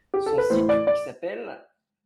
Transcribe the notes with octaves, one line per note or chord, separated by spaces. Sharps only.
G4
A4
B4
A2 E3 C5
D5
D5